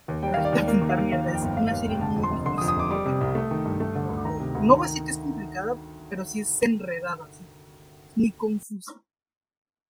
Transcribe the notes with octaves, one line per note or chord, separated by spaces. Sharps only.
D#2
G3 G5
D#3 F5
D5
D#2
A#3
D#3
F5
D#2
D#3 F5
F2
G5
G1
D#3 F5
D#2 F5
F1 G5
D3 A5
F2
C6
F1
D3 C6
D#6
F2
D#6
F1 D6
G3 D6
C3
C2
A3
D#3
G2
A3
D3
D2
D#3 A#5
C3
D2
D#3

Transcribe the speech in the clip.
ponerte a apuntar mierda, es una serie muy difícil de ver. Por lo, no voy a decir que es complicada, pero sí es enredada, sí, es muy confusa.